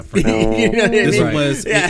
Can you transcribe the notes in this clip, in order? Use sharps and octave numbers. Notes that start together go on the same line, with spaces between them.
A2
A#3